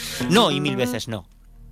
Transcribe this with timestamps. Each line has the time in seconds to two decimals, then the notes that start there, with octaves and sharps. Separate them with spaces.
0.20 B2
0.37 F3
0.51 F#3
0.67 G3
0.81 B3